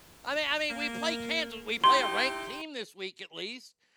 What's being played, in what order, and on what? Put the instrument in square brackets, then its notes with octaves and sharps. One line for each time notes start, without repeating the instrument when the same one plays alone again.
[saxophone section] A#3
[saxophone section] D#4 E4 G4 [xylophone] C6